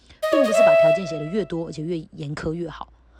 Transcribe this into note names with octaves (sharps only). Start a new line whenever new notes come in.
D#5
C#5
D#5
E5